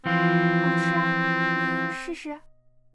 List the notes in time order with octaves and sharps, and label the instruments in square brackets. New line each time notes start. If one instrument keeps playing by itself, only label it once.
[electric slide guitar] E3 F3 F4 [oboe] C4